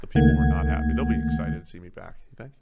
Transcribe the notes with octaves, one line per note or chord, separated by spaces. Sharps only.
C#2 D#3 A3 A#3 F#5 G#6